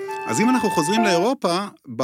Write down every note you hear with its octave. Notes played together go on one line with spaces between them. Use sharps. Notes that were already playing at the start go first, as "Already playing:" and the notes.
Already playing: G4
A5
F4